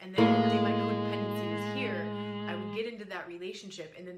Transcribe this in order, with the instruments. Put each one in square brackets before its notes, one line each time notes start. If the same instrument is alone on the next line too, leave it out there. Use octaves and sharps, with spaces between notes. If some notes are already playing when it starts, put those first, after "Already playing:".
[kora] A2 A#3 [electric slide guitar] G#3